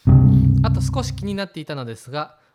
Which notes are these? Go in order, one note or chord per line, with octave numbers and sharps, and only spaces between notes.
C#2 G2 C3